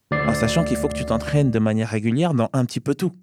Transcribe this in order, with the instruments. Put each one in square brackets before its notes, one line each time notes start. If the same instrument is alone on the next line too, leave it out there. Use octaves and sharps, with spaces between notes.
[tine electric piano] D2 D5 C7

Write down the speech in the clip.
En sachant qu'il faut que tu t'entraînes de manière régulière dans un petit peu tout.